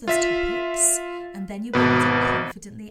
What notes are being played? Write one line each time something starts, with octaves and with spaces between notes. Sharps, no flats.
F4 E5 B6
G#1 B2 B4